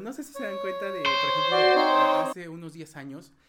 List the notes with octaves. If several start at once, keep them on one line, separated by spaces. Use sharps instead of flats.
C#5
C5
F#4 D5
C4 D#4 C#5